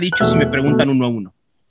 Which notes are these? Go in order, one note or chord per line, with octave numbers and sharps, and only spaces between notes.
F#6
E2 B2 A3 E5 E6
B2 A3